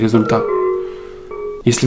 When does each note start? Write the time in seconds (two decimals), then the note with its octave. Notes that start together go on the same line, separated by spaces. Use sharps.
0.14 B4
0.26 A#4
0.37 G#4
0.48 F#4
1.31 G#4